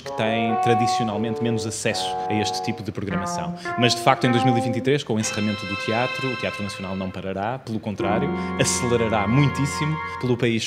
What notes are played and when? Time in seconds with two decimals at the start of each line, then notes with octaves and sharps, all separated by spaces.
0.05 C#3
0.25 A#3
0.49 F#4
1.12 D3
1.91 F#2
3.11 F3
3.65 F4
4.23 C4
5.20 C5 E6
7.99 F2 F#3 G#3 C4 F4 A#4 C#5 C6